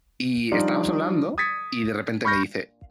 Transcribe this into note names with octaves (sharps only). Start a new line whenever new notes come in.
F3 G3 D4 D#4 F4 D5
D#6 G#6 A6 B6 C#7
B5 C#6 F6 G6 A#6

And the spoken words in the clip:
Y estábamos hablando y de repente me dice,